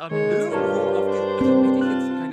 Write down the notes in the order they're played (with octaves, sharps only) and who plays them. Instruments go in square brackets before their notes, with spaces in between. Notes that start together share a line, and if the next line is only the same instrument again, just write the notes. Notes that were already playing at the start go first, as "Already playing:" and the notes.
[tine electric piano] D#3 [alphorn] G#3 [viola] C#5
[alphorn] G2 [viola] F4 G4 [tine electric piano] A#4 C#5 A5
[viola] D4 C5
[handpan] C4
[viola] F4 A5 [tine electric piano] F#6